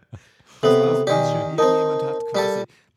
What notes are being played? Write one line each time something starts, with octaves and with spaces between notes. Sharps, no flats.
C3 B3 A4 F#7
D#3 G4 D5 G#5
C4 D#4 A#4 A5
G3 G4 A4